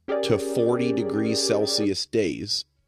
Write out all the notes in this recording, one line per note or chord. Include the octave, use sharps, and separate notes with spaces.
C#4 G4 G#4 A#4 D5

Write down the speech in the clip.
to 40 degrees Celsius days,